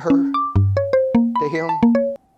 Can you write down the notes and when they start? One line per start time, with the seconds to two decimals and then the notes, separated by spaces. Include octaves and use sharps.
0.10 C#4
0.34 D6
0.56 G2
0.77 C#5
0.93 C5
1.15 A#3
1.36 B5
1.55 B6
1.69 A5
1.83 A#3
1.95 C#5